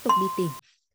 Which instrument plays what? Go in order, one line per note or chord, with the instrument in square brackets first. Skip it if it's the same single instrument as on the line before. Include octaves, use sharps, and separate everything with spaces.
[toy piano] C6